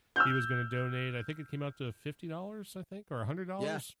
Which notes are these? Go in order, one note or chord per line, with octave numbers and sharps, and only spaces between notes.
E6 F6 G6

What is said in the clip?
he was going to donate. I think it came out to fifty dollars, I think, or hundred dollars, Yeah.